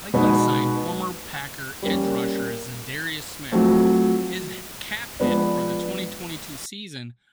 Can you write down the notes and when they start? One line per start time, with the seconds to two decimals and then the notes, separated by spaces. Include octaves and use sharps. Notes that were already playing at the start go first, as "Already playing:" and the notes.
0.14 B2 G#3 B3 D#4
1.82 G3 A#3 C#4
3.52 F#3 A3 C4 F4
5.20 F3 G#3 B3 D4